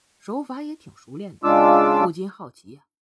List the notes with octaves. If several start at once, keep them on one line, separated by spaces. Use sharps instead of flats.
C#3 G#3 D4 F4 D6 E6